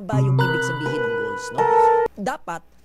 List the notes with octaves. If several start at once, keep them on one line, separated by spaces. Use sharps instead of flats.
C3
A#4 B5 F#6
B4
A4 A#4 A5